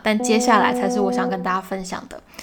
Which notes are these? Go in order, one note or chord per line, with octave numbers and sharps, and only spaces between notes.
B3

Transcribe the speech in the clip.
但接下来才是我想跟大家分享的，